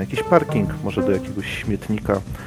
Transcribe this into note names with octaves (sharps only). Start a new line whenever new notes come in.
A4
D#3
C4